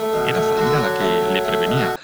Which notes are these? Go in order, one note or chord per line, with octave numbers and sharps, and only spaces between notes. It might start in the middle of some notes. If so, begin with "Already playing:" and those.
Already playing: A3
B2
A3
D3 F#4
A4
F#3 F#4
A3
F#3
A3
B2
F#4